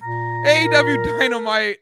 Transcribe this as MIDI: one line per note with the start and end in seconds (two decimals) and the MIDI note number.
0.03 1.23 46
0.03 1.36 82
0.63 1.57 70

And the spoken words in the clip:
AEW Dynamite.